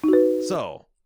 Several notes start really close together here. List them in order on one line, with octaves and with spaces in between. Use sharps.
D#4 F#4 B4